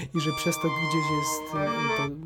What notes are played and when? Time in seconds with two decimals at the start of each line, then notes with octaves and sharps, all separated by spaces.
0.16 D#3 D6
0.63 C6
1.54 G3 D6
1.66 A#3
1.77 A#3
1.88 A3